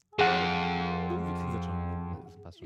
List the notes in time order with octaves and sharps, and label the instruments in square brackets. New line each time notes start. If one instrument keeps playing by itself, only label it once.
[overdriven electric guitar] F2 [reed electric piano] G#4 F#5